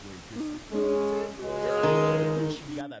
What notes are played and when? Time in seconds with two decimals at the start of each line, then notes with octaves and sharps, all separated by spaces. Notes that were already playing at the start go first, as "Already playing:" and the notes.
0.71 G#3 C#4
1.40 C#2 G#3
1.83 D#3